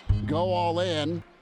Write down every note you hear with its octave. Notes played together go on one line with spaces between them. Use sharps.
G#2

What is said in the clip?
Go all in.